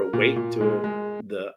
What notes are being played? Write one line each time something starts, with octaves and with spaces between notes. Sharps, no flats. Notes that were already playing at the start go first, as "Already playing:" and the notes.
Already playing: A#4
A#2
A#2
G#3
G#3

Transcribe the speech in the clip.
awake to the